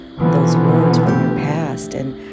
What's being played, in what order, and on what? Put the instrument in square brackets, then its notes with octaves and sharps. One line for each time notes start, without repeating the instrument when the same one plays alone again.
[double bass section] B2 D3 E3 F3 B3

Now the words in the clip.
those wounds from your past and